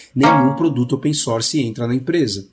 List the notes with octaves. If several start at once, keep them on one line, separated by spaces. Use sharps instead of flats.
A#3 C#4